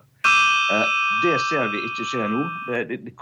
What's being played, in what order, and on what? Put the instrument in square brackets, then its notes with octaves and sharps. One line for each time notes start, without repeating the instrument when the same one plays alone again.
[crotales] C#6 D6 E6 F6 G6 D#7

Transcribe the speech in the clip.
Eh, det ser vi ikke skje nå. Det, det,